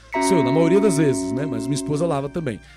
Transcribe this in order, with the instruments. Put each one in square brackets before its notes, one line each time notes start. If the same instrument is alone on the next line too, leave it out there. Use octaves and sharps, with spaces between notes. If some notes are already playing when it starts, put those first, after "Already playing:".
[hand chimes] C#4 F#4 E5 A#5 B6 C#7